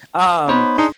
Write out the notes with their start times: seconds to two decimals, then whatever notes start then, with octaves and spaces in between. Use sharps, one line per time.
0.48 B3 D#4 C5 C#5
0.78 D4 D#4 G#4 C6